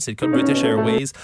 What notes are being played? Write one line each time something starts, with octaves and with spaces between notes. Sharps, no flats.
D#4
B2 C#4
B2
B2 A3
B2 A3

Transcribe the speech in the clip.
C'est le cas de British Airways,